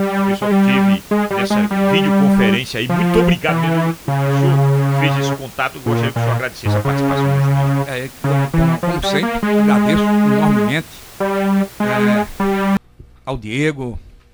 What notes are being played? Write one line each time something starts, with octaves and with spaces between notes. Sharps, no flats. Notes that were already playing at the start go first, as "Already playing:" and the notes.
Already playing: G3
G#3
G3
G#3
G3
G#3
G3
F3
E3
C#3
A#2
A#2
G#2
C#3
C#3
E3
F3
G3
A#3
G#3
G3
G#3
G3